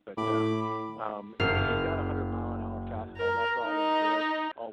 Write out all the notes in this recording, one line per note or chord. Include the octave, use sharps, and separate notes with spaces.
A2 B5 D6
F#1 F6 C7
A#4
D#4